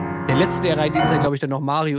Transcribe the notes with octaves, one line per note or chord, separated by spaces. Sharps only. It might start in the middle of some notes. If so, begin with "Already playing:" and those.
Already playing: G#1 F#2 C#3 F3
C#2 C3 F3
F5
F1 D#2 D#3 F#5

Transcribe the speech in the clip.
der letzte, der rein ist ja, glaube ich, dann noch Mario.